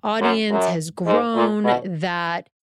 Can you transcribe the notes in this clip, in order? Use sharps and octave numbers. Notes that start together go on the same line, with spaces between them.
F#2
F#2
G#2
A#2
B2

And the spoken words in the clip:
audience has grown, that